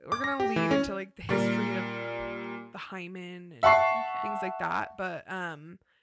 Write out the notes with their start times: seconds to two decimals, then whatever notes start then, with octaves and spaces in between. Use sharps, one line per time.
0.12 D6
0.24 A#6
0.40 G4
0.56 E3
0.71 C#4
1.29 A#2 G3 A#4
3.63 E5 F#5 A5 C#6 C7